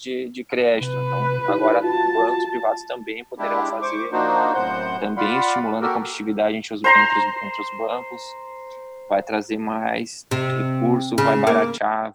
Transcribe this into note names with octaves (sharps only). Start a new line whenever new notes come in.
C3 B4
D#4 E4 G4
F4 F#4 A5
G#3 D4 E4 G4
C5 C#6 D6
F3 A#3 D4 D#4 F#4 C5
F#2 A2 C3 C5 F#5 G6
F4 D5 F5 F#5 B5
A#3 F#4 G4 A4 A#4
C5 A#5 C6
C3
C#3
A#3